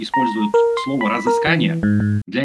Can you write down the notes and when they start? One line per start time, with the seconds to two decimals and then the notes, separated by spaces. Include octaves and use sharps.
0.14 A#5
0.54 A#4
0.77 C6
1.01 B5
1.27 A#4
1.47 E3
1.83 G#2
2.00 G#2